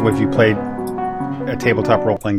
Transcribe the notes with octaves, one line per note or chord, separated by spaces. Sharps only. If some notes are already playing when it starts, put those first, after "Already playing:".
Already playing: D2 C#3 F#3
C#4
G#2
B3
F#3
F#4
C#3
B3
F#3
D4